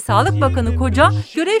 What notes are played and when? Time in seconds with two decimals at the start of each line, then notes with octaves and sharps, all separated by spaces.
0.09 A2
0.28 G#2
0.47 F2
0.66 E2
0.84 F2
1.03 G#2